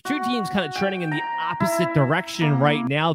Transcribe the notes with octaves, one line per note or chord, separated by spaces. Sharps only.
F#4
G5
A#5
E4
A#3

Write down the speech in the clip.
Two teams kind of trending in the opposite direction right now.